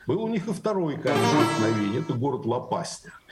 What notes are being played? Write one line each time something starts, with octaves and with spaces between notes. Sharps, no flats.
C#3
G4
A#3
D3
E4